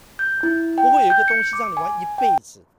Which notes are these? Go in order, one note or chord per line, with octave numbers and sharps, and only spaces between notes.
G6
E4
G5
G6
C#7
D6
G#5
G5